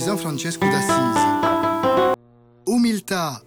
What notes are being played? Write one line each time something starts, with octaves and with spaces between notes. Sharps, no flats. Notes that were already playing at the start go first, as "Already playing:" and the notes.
Already playing: E3
G3
E4
D4
E4
E4
C4
F#4